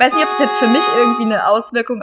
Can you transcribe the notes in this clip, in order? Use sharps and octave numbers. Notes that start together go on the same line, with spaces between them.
F#4 G#4 D#6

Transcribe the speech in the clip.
weiß nicht, ob das jetzt für mich irgendwie eine Auswirkung